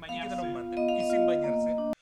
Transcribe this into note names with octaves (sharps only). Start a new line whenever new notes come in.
B3 F5
F4
B3 D#5
F5
D#5
F4
A#3
D4